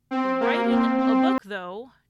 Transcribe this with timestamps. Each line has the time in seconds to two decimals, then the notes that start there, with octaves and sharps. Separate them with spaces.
0.11 C4
0.40 A#3
0.70 C4
0.98 C4